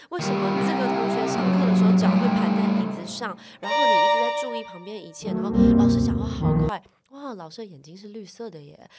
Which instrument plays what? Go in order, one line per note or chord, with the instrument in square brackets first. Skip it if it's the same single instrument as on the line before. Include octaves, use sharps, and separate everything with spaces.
[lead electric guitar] D#3 G3
C2 C3
G#2 F#3
A2 G3
[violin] D5 A#5
[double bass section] D#3 F#3 A3
C2 F#2 B2 G3 A#3 C4
D2
B1 E2 A#2 D#3 F3